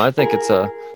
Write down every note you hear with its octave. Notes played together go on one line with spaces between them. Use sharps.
G#4 A#4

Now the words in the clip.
I think it's a,